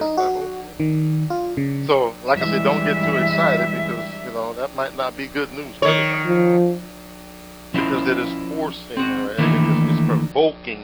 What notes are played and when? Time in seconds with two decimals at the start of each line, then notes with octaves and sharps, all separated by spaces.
0.01 D#4
0.17 F#4
0.80 D#3
1.30 F4
1.57 C#3
2.36 E3 G3 G#3 E5
5.82 D#3 C#5
6.26 F3
7.74 F3 C#4 E4 A#4 C5
8.97 C4 F#4
9.38 D#3 E3 A3 A#3 D4 E4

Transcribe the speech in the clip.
It's like, okay. So, like I said, don't get too excited because you know that might not be good news for everybody. Because it is forcing, uh, it is it's provoking,